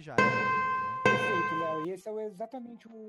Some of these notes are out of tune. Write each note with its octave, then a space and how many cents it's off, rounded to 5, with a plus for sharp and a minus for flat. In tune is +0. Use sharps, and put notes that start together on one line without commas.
C5 -10
C5 -10